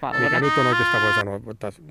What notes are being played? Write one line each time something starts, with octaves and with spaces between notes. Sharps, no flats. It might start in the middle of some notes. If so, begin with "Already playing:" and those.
A4
D#4
F4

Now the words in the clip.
mikä nyt on oikeastaan voi sanoa, että